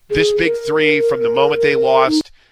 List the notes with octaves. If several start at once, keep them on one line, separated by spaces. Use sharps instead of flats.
G#4
A#4
D#4